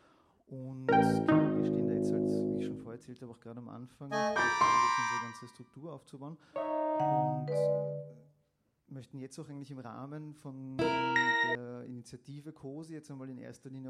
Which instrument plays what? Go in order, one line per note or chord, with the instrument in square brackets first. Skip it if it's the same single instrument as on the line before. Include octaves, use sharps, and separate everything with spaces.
[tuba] A1 [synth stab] A#4 G5
[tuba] G#1 [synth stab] D#3 D#4
[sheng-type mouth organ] A3 D#5 G#5
[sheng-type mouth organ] A#5 B5 D6 [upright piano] G6 A6
[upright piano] C6
[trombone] D#4 [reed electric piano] C#5 E5
[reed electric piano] D3 [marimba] F#5
[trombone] G#3 [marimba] B4 D5
[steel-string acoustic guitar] E4 A#4
[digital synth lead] A#6